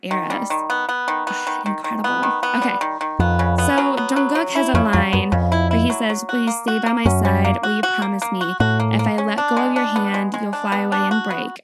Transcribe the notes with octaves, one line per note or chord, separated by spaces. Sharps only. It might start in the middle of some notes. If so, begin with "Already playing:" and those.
D#3
G3
D#3
B3
B3
D#3
B3
D#3
D#3
D#3
B3
D#3
B3
G3
D#3
D#3
F2 B3
C#3
B3
F#3
B3
F#3
F#3
E4
F2 C#3
F2 F#3
F#2 B3
F2 C#3
E4
E4
F#3
F#3
F#4
A#3
F#4
A#3
F#2 C#4
C#4
A#3
F#4
F#4
A#3
A#3
F#4
A2 F#4
A#3
A#3
C#4
D4
G#3
D4
B3
G#3
G#3
D4
B3
D4
F#4
B3